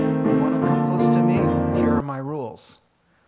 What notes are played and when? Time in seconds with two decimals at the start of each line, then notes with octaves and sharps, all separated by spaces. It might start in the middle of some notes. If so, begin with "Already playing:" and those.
Already playing: D#3 A3 C4
0.24 D#3 A3 C4
0.61 D3 F3 A#3 F4
0.98 D3 F3 A#3 F4
1.36 F2 D#3 A#3 D4 F4
1.73 F2 D#3 A#3 D4 F4